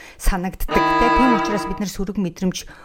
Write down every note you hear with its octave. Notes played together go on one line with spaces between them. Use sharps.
D#3 E4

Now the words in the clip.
санагддаг те. Тийм учраас бид нэр сөрөг мэдрэмж